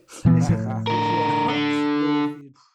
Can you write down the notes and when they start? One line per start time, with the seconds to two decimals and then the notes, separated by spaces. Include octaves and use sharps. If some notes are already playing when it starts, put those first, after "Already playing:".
0.25 A#2 E3 B3
0.49 A2 F3
0.87 D3 A#4
1.49 D3